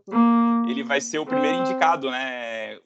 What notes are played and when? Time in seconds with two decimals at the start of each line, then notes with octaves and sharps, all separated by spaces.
0.12 A#3
1.28 C4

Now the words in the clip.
ele vai ser o primeiro indicado, né?